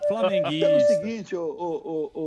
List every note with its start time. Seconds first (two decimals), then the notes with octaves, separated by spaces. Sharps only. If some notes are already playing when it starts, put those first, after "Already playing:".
0.02 D5
0.19 C#5
0.31 D5
0.61 D5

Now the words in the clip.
Flamenguista. Pelo seguinte, ô, ô,